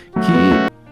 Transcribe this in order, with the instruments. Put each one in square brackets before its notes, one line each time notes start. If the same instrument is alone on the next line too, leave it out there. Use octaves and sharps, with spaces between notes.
[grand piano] F#3 A3 [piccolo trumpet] F#4
[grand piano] G#3 B3
A3 C#4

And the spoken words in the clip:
que